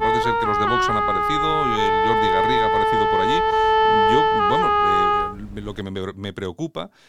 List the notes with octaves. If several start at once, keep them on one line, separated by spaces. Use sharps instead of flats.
A4
A#4
G#4
F#4
G#4
A4
A4
G#4
A4
G#4